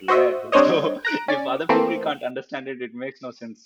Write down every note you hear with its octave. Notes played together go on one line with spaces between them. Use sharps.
F#4 C5 D#5 E5
G3 C4 D4 C5 C#5 D#5
A#5 F#6 D7
C#4 D5
E3 A3 A#3 C4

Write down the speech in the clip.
இல்ல? So if other people can't understand it, it makes no sense.